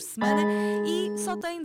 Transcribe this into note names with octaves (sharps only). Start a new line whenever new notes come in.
G#3 G#4 B5 A6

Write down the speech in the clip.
semana e só tem